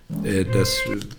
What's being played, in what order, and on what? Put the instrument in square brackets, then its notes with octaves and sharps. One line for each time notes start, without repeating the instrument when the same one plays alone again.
[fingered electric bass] E3 G#3 C#4
[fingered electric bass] A#2 [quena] C5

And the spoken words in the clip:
Äh, das